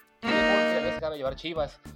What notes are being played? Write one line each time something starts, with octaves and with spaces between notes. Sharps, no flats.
A#3 D#4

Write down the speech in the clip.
¿Qué golpe de vez cabe llevar Chivas?